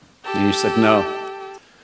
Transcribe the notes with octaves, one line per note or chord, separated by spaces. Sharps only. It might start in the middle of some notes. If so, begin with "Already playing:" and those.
G4 A4 G5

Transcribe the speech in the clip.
And he said, No,